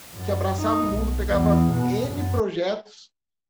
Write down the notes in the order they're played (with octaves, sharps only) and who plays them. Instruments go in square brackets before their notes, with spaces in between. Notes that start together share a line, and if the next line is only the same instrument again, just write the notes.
[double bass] F#2
D#4
B1
E2
B2
F#2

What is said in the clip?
que abraçava o mundo, pegava N projetos,